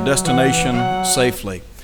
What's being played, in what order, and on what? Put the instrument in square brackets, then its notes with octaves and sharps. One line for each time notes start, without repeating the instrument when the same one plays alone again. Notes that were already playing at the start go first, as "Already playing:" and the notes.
Already playing: [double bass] F#3
[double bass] E3 [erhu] F#5
[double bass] F#3 [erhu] F#5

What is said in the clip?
destination safely.